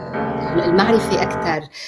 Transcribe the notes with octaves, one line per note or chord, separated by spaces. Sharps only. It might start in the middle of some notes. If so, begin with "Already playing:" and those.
Already playing: F1
D#2 C#3 A3
F1
D#2 C#3 A3
F1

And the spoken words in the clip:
المعرفة أكثر